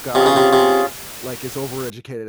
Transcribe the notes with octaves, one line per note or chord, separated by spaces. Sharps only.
C3 C#4 F4 G#4
C#3
C3
C3